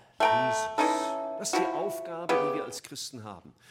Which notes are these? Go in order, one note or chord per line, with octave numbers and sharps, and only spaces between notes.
A3 G5 A#5
E3 C#4 D#4 A4
F3 E4 F#4
C#3 B3 G4